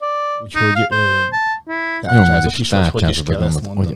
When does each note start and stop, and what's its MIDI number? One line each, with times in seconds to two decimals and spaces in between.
0.02 0.41 74
0.55 0.72 63
0.76 0.86 77
0.92 1.27 72
1.33 1.55 81
1.68 1.99 64
2.08 2.47 78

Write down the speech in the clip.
Úgyhogy tárcsázok is, hogy, hogy is kell hogy ezt mondod, mondani.